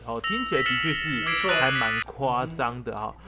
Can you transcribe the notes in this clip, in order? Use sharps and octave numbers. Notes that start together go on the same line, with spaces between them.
E6 A#6 F7
E6 A#6 B6
F6 A6 C#7 E7 F#7
D6 E6 G#6 B6 C7 D7
D#6 F#6 A6 D#7 F#7
B6